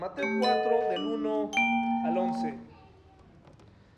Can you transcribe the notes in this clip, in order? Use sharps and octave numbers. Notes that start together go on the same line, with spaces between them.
A3 G4
A4 D#5 F#5
D4
A#3 G5